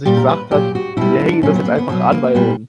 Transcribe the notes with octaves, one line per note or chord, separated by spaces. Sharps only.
A#2 G3 G4
A#4
B4
A#2 F#3 G4
F#4
B2 G3 E4
D4
A#2 F#3 C#4
B3
A#3
B3
B2 F#3 B3
A#3
A#2 G3 B3